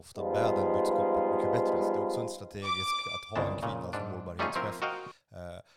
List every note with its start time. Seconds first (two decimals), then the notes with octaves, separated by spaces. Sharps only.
0.17 F3 G3 G#3 B3 D#4 F4
2.65 D6
3.36 G1 C2 C#3 G#3 A5
3.63 A#2 C#3
3.93 G#2 D4
4.39 G3 A3 C#4 D#4 F4 G#4
4.55 F3 C4 E4 A#4
4.82 F#4 A#4 D#5 F5 G5